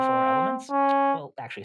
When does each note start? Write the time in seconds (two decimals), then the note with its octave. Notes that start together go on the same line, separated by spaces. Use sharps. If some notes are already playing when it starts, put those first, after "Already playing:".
Already playing: C4
0.71 C#4